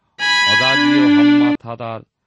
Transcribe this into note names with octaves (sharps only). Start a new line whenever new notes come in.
G#5 B5
D4